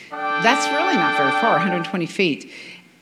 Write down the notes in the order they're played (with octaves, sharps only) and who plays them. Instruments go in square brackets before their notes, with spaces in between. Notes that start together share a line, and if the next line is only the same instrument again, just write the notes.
[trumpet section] D4 A4 D5 G5 D6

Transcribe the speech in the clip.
that's really not very far, 120 feet.